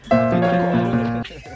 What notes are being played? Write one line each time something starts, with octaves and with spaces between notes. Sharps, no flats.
A#2 C5 E5
F3
C#5 F5
F3
A#2
A#2